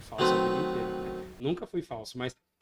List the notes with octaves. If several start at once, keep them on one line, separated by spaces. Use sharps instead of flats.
D#3 F#3 A3 C4 B4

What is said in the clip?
falso a vida inteira, né? Nunca fui falso, mas